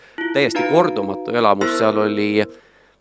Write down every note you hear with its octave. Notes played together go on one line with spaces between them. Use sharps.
E4 F4
D#4 F#4 B4 F5 A#5 D7
B3 E4 A#4 C5 C6 E6